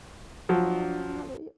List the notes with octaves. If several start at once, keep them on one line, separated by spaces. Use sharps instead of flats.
F3 F#3